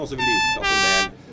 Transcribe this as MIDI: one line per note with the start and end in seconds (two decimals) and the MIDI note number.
0.19 0.55 81
0.63 1.04 67